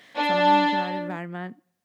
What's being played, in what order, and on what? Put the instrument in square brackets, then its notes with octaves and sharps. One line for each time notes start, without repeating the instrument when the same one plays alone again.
[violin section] D4